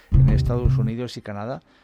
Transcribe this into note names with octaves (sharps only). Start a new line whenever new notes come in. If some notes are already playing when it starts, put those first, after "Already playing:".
D#1 C3
D#2 C3
B2
C3